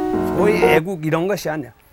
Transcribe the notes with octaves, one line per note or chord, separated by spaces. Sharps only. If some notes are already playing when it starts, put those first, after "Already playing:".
Already playing: D#4 F#4
F#1
F3
F#4 A#4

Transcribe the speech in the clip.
소위 애국 이런 것이 아니야.